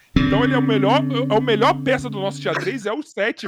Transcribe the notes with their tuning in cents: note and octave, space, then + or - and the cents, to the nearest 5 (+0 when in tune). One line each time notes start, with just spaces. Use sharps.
D3 -40 C4 +0